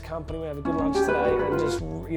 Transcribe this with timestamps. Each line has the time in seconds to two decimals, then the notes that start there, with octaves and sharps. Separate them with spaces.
0.65 C#4
0.95 G4
1.08 B4
1.25 F#4
1.39 B4
1.52 F4